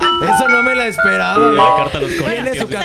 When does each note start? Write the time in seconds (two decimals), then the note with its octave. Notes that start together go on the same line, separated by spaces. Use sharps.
0.01 F4 E6 F#7
0.28 G5 A5 F#6
0.45 F6 C#7
0.98 E5 F6 F#6
1.36 D4 A4 D#6
1.58 D5 D#5 G5 B5 C#6